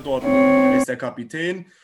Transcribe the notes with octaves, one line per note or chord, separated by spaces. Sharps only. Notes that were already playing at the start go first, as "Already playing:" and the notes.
C4 C#5